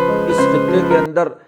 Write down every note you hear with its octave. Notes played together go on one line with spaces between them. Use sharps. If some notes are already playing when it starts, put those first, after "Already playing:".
Already playing: C#3 F3 B4 C5
G#3
B4
C#3 C5
F3
B4
A#4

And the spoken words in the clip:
اس خطے کے اندر